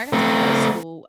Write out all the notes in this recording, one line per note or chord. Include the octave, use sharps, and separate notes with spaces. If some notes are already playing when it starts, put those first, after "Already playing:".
A3 C4